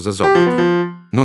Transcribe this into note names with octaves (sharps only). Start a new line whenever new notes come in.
G4
F3
B3
F3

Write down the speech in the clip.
за зодиите. Но